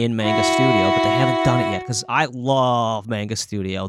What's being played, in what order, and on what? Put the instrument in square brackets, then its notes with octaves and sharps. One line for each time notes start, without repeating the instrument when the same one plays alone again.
[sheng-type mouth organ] E4 [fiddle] F#4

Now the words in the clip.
in Manga Studio. But they haven't done it yet because I love Manga Studio.